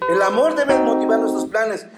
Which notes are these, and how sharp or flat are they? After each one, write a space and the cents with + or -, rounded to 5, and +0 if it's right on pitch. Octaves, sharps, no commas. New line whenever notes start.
G4 +0 B4 +45
C4 +0 D#4 +5 F#4 +25